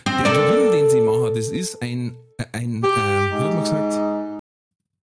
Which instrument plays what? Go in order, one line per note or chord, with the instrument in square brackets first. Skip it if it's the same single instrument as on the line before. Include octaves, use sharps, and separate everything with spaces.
[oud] C4
A4 A#4 D5
[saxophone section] G4
G#2 D#4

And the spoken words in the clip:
der Gewinn, den sie machen, das ist ein, ein, äh, wie hat man gesagt,